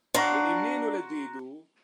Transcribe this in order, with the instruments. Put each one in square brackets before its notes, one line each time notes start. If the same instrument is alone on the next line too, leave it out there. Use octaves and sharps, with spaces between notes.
[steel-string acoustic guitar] D4 D5 F5 [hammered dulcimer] F#4 A#5 C6